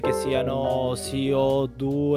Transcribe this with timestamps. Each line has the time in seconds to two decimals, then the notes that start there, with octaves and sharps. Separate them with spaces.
0.03 G3 A4 C5
0.25 G3
0.34 B4 D#5
0.45 B2
0.64 B2 D#5 F#5
0.85 G3
1.05 G3
1.25 G3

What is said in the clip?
che siano CO2